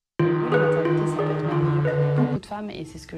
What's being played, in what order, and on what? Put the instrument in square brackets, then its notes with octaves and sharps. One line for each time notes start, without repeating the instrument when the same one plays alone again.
[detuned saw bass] D#3 [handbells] F4
[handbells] G#4 B4
F4
G#4 D5
[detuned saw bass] D#3
[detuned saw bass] D3 [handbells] F4
[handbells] B4 D#5
B3